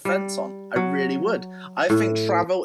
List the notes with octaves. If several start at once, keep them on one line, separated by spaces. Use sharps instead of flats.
G3
F#3
A2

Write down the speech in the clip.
fence on. I really would. I think travel